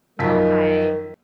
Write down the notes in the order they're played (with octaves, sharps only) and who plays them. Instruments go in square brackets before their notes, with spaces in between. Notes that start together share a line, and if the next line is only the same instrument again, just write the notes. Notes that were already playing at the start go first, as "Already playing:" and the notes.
[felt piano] F#2 F3 B6 [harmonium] D#3